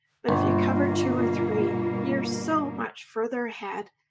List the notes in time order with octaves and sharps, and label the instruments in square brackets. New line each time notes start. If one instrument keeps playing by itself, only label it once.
[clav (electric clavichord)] G1 [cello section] B2 G3 A#3 [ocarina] F4